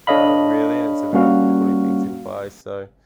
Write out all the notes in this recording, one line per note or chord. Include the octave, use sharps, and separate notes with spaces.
D4 A4 C#5 D#5 F5 B5
G3 A#3 C#4 F#4 F5